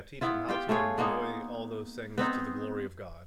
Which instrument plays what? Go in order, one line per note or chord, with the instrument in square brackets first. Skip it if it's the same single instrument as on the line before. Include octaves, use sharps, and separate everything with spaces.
[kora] B3 E4 F4
F4 G4 G5
A3 F4 G#4 C#5
G#3 A#3 B3 D#4
B3 C4 D#4